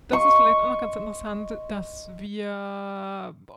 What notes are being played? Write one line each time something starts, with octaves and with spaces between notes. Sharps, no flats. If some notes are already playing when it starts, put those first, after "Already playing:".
D#5 C6 C#6